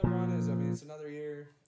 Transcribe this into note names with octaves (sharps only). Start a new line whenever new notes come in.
A#2 F3